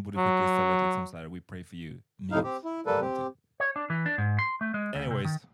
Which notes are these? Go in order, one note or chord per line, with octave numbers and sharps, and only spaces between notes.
F#3
F2 A2 C3 D#4 E4 F5
C4 G4
E4
G3 A#3 A4 B4
C4 G4
C#5
D4
E3
D4
G#2
C6
A3
G#3
D2
C3
D#3